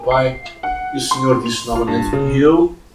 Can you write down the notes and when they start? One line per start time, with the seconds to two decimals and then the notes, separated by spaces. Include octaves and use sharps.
0.11 C7
0.63 F#5
1.11 C6
1.46 F7
1.75 F4
1.87 G2
2.13 C#3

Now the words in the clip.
pai. E o Senhor disse novamente: Eu